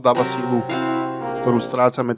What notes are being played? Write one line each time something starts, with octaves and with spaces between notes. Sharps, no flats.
C3 F#3 A#4
C4 E4 F#4 F5
A#1 A#3